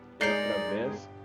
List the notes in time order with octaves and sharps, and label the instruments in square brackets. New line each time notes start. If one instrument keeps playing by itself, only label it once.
[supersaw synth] G#3 G#4 [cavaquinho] D#4 A#4 [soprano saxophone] D5 [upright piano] G6 C7